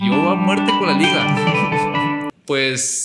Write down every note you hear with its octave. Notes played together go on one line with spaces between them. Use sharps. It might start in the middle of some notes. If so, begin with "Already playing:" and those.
Already playing: G3
D4
G3
D4
B5
G3
D3 G5
D5
G3
A4
D3 D5
B4
D3 A4
D4 B5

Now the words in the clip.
yo a muerte con la liga. pues